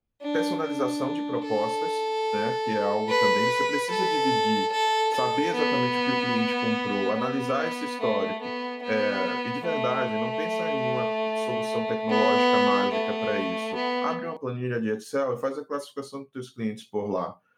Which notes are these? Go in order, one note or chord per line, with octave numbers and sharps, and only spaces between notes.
D4
D4
A4
B4
A4
A4
A4
B3
B3
A3
B3
B3
A3
B3
A3
B3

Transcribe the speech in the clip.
personalização de propostas, né? Que é algo também, você precisa dividir saber exatamente o que o cliente comprou, analisar esse histórico. É, e de verdade, não pensa em uma solução tecnológica mágica para isso. Abre uma planilha de Excel e faz a classificação dos teus clientes por lá.